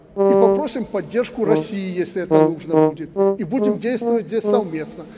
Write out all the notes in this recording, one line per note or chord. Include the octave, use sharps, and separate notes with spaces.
G3
D#3
D#3
D#3
G3
G#3
A#3
G#3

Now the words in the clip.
и попросим поддержку России, если это нужно будет, и будем действовать здесь совместно.